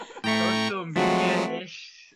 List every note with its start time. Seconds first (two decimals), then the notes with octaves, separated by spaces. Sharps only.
0.24 A2 A3 G5 A#5 C#6
0.96 F3 F#3 G#3 A3 C4 F#4